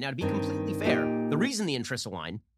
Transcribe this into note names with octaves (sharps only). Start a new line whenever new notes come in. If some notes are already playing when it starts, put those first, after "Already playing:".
G2 D#3 C4
A#2 A#3 D#4 G4